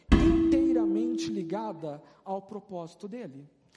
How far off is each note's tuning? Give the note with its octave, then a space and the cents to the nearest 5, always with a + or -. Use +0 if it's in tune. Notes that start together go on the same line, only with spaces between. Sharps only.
E4 -5